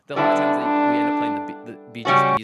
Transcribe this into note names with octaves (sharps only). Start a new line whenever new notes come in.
D3 G3 B3 D4 E4
D4
C#3 G3 C#4 F#4